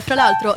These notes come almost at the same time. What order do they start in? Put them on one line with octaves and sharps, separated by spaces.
G6 A5 G5